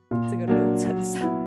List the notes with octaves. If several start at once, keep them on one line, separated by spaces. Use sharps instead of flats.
A#2
F#3 A#3 D4
F#3
B3 E4